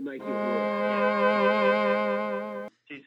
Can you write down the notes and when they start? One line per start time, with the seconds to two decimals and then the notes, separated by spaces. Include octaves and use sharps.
0.24 G#3 C5